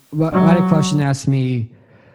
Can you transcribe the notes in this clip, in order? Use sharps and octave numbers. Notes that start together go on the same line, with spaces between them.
F#3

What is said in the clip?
I had a question asked me.